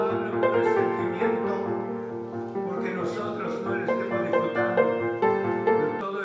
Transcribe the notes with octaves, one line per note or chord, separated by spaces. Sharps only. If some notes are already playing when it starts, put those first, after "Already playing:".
Already playing: G3 A#4
A#2
A#2
C5
A#2 A#4
A4
A#2 G4
A#2
A#3 A4
G3
A#2
A#3
A#2
A#2
G3
A#3
A#2
A#2
A#3
A#2
A#3 C5
A#2 D5
A#3 C5
A#2 D5
A#3 C5
A#2
G3 A4
A#2
A#3 A4